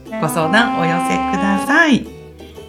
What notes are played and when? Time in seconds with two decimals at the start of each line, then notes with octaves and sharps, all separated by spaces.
0.12 A3
0.27 B3
0.42 C4
1.36 C#4
1.67 C#4